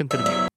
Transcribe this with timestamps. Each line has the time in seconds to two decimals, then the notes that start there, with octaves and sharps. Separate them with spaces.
0.11 F#3 B3 E4 E5
0.26 E5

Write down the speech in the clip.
интервью.